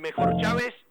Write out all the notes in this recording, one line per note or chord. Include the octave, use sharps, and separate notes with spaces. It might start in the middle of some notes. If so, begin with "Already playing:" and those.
F1 F2 C3 D#3 A3 F5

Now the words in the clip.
mejor Chávez,